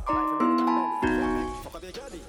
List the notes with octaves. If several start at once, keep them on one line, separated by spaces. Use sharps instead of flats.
D#4 D5 A#5 C6 D6
B3 E4 G#4 C6 E6
G#5 A5 B5
B3 D#4 F#4 A#5 G6 G#6
G#5 C#6